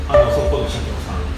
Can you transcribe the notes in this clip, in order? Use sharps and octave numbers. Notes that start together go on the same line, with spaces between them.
D5